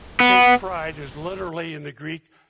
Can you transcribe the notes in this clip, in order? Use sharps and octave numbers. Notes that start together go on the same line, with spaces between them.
B3